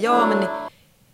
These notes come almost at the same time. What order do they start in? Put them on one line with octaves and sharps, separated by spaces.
D4 E4 A3 F#3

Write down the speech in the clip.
ja men